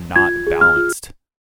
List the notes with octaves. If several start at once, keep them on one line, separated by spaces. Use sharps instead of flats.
F4 G#6
G#4
F6
F4